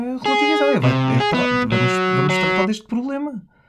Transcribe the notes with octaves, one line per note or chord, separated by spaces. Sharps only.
G#4
C3
G#4
B3
F#3
F#3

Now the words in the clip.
é relativizar, é, vai, é vamos, vamos tratar deste problema.